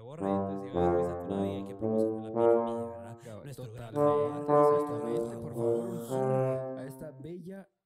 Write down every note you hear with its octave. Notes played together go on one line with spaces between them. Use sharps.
G2
F2
G2
A2
A#2
D3
D3
A#2
A#2
C3